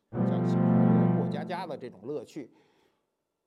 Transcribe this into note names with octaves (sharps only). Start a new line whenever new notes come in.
B2 F3 G3 A3